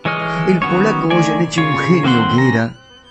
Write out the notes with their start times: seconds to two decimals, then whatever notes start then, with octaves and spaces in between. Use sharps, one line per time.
0.05 E3 G#3 C#5 D#5 F6
0.62 D#3 F#3 B3 C#4 C#5
1.10 D#3 A3 D5 G#5
1.58 C#3 F4 C#5
2.03 D#3 A#3 C4 F#5 C6
2.37 C#4 A#5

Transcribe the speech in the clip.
El polaco Goyeneche, un genio que era,